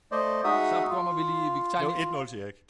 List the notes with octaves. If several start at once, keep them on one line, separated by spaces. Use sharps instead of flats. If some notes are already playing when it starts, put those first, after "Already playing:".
A3 C5 D5 D#5
G#3 D#4 F#4 E5 D#6
F4